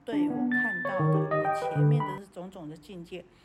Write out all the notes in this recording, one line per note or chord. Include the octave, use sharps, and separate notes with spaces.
D4
B3
A6
C#5
D#3
G4
D#5
G5
B4
D3
B5